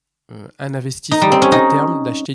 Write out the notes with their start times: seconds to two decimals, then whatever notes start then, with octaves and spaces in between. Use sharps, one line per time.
1.11 D#4
1.22 G3
1.32 C4
1.42 C#4
1.52 D#4